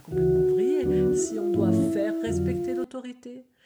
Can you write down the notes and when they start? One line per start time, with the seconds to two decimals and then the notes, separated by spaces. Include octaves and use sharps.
0.11 D2 C#3 E3 F#4
0.83 D#2 D3 F#3 B3 D4 F#4
1.19 E4
1.30 E4
1.37 F4
1.54 G#2 F3 A3 C#4 E4
2.26 F2 D3 F#3 F4